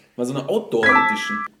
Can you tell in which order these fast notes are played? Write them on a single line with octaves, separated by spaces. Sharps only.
G#6 B6 D6 E6 A5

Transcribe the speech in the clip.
Mal so eine Outdoor Edition.